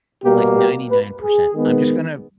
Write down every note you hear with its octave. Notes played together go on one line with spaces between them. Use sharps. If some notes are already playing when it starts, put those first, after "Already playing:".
B2 G3 A#3 G4
G4
B4
G#4
D#3 G#3 B3